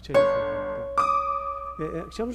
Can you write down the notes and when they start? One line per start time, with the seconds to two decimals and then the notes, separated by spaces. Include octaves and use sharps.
0.14 G1 C#5
0.98 D6 D#6